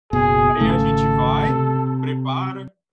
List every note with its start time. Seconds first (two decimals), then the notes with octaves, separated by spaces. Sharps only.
0.13 F#1 B2 G#4
0.59 G#1 C#3 A3 A4
1.49 C3